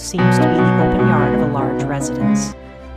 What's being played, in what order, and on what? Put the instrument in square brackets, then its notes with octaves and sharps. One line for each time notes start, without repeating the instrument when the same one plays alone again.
[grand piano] B2 [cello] F#3
[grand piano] B3 D#4 F#4
[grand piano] B2 [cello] F#3
[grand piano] B3 D#4 F#4
[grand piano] B2 [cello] G#3
[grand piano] B3 D#4 F#4
B2
B3 D#4 F#4
C#3
B3 D#4
[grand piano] C#3 [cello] G#3